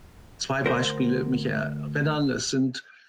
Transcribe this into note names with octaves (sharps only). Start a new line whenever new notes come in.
D2 A#4 C5